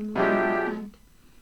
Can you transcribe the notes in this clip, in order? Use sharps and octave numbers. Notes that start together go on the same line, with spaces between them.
B2 F#3 G#3 D4 F4 G4 G#4 E5